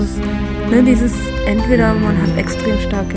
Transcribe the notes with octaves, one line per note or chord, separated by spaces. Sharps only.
G#3
C5
E3
C5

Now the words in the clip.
es, ne, dieses, entweder man hat extrem starke